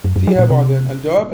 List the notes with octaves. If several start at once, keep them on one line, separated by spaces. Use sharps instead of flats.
F#2
F#2
F#3
A#2
C3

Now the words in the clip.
فيها بعدان. الجواب